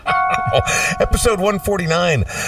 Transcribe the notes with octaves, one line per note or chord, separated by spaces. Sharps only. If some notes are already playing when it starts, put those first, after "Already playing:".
F5 F#5 C#6 F6 F#6 C#7